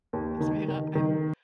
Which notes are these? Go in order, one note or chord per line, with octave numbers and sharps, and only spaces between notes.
D#2
D#3
D#3
D#3